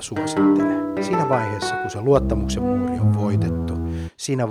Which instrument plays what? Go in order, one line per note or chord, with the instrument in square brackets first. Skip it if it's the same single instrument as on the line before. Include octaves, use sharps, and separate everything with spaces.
[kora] D#3
G2
E4
G3
A4
B4
F#4
[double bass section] C2
B3
G#2
E2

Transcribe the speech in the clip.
suosittelee. Siinä vaiheessa, kun se luottamuksen muuri on voitettu, siinä